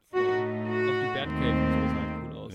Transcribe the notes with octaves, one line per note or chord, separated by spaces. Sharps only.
A2 A3 D#4 F#4
F#4
D#2 D#3 A3 C4